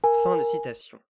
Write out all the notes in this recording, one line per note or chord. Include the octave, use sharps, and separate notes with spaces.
A#4 G#5